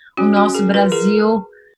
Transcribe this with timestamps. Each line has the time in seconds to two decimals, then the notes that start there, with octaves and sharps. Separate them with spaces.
0.17 C#4 F#4
0.37 C#4 F#4
0.55 G#4 A#4
0.73 F4 B4
0.92 G#4 A#4